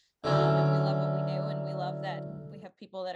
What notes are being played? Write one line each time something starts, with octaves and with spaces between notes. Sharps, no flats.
D3 E3 F#3 C#4